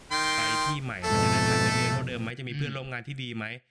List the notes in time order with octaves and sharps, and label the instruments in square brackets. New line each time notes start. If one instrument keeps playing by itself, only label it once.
[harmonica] D#3 G5 C6
[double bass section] F2 G#2 B2 [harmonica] A3 A4